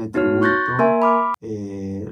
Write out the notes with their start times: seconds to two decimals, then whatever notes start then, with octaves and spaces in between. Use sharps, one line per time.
0.14 B3 D#4 F#4 C#5 F6
0.41 C6 C#6 F#6 G6 A6 A#6
0.79 A#3 A#4 E5 G#5
1.02 B5 D6 F6